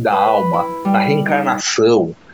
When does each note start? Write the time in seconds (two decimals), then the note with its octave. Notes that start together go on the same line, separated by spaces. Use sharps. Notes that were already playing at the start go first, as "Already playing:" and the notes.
0.12 B4
0.36 B5
0.53 E4
0.85 G3
1.28 D#4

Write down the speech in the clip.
da alma, na reencarnação,